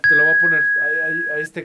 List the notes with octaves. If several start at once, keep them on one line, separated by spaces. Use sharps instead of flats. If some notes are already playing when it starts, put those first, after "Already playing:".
G#6